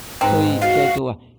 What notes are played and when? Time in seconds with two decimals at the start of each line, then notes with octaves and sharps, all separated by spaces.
0.21 G#2 C4 D#4 B4
0.61 F#4 F5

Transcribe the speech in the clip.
所以叫做啊